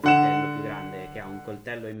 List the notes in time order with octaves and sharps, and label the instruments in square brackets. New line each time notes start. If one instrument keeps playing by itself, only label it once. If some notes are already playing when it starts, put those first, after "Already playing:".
[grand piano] D3 F#5 E7